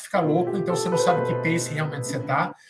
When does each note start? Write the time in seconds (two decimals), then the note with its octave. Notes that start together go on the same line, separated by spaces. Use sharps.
0.14 E4
0.24 B2 A3 F4
0.47 G4
0.69 A4
0.92 B4
0.99 C5
1.07 B4
1.16 B2 A3
2.06 D3 A3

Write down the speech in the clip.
fica louco, então você não sabe que pace realmente você tá.